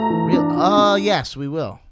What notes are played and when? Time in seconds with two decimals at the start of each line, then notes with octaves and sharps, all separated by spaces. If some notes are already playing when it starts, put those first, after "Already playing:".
Already playing: A3 A#5
0.10 E3
0.33 D4
0.55 F4
0.78 D4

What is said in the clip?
Real? Uh, yes, we will.